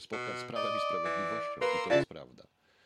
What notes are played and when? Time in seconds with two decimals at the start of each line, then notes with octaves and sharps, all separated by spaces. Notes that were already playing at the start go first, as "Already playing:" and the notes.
0.13 B2
0.56 D5 D#5
1.05 E3
1.61 A#3 B4 A#5 C6 E6
1.90 C#3 E3 F4 D5 E5 A5